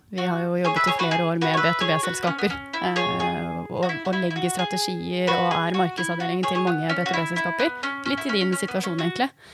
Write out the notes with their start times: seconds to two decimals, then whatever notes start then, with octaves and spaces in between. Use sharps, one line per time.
0.18 F#4
0.64 G#4 C#5
0.76 B4 E5
0.87 G#4 C#5
0.99 F#4 B4
1.11 G#4
1.41 F#4 B4
1.54 C#5
1.57 B4 E5
1.80 G#4 C#5
2.03 F#4 B4
2.23 B3
2.27 C#4
2.38 B3
2.50 C#4
2.73 E4
2.96 G#4 C#5
3.20 G#4
3.83 F#4
3.89 E4
4.05 F#4
4.13 E4
4.30 E4
4.36 F#4
4.59 G#4
5.27 F#4 B4
5.51 G#4
5.74 F#4
5.98 E4
6.20 F#4
6.43 G#4 C#5
6.55 G#4 C#5
6.67 B3
6.89 C#4
7.06 F#4
7.13 E4
7.36 E4
7.59 B3
7.83 C#4
8.06 C#4
8.17 E4
8.29 C#4
8.41 C#4
8.52 C#4
8.68 B3
8.83 C#4
8.99 F#4